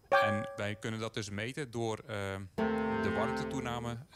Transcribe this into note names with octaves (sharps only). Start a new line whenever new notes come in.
C#5 G5 D6
D#2 C3 A3 C4